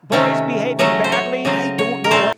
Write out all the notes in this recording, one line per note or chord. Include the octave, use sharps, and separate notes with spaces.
C3 D#3 A3 C#4
C#3 F#3 A3 C#4 D#5
C5
C#5
C#3 F#3 C4 D#5
C#5
A#4
A#2 A3 C4 C5